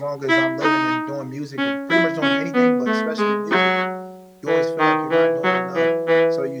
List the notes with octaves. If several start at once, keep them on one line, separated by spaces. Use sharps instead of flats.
E4
D#4
C#4
E4
C#4
B3
A3
G#3
F#3
E3
D#3
E3
F#3
E3
E3